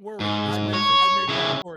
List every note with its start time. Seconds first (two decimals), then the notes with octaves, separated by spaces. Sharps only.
0.20 G#2
0.73 C#5
1.29 C#3 E4